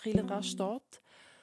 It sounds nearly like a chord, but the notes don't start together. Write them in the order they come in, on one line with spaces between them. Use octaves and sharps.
F#3 C4 B3